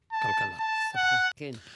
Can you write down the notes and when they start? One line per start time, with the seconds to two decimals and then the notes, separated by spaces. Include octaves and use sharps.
0.12 A5
0.60 A5
0.95 F#5